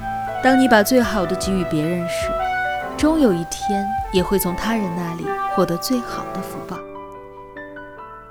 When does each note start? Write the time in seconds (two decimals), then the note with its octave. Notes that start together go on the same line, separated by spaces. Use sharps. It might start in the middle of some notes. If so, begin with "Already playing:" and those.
Already playing: G5
0.35 F#5
0.76 E5
1.17 G2 E3 B3
1.58 E5
1.98 E5
2.39 F#5
2.79 C3 F#3 A3 C4
3.20 G5
3.61 G5
4.02 A4
4.42 A2 G3 C4
5.24 G4
5.64 G4
6.06 A2 E3 G3